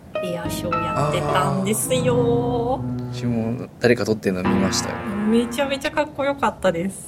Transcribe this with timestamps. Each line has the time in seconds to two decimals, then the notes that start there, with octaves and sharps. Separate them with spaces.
0.15 D#5
0.45 G#1 F2 A2 D#4
0.72 D#5 A5 E6
1.29 F#4 G4 E5
1.83 C2 A2 C#3 E3 C4
2.75 B2
4.44 F2 A#2 B5 E7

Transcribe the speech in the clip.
エアショーやってたんですよ。うちも誰か撮ってるの見ましたよ。めちゃめちゃかっこよかったです。